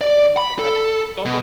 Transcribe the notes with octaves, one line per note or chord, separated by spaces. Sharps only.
D5
B5
A4
B2